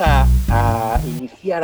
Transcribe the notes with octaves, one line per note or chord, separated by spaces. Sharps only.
B1
G1
A#2
D#3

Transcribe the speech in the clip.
a, a iniciar